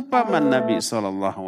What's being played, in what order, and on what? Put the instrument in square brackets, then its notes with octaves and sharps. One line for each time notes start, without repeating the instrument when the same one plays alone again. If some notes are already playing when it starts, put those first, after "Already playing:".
[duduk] A3 [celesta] A5
[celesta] B4
B4
E5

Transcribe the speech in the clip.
paman Nabi sallallahu